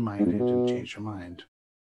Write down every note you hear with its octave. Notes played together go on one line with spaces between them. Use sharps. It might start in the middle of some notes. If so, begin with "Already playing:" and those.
G#2
F2
G#2
B2